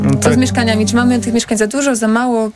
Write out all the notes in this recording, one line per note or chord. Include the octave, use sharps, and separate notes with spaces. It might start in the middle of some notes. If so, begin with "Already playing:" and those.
Already playing: G2 G#3
G3
G3